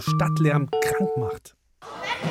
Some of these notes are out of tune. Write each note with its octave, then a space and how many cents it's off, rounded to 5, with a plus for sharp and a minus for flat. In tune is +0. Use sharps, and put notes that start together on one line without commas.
D#3 +0 D6 -5
A4 +10 F#5 +0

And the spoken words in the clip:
Stadtlärm krank macht.